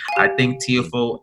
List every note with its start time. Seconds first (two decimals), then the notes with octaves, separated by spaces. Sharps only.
0.08 G#5
0.12 F5
0.16 G4